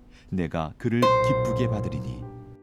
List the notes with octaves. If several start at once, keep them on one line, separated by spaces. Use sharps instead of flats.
B1 A#2 C5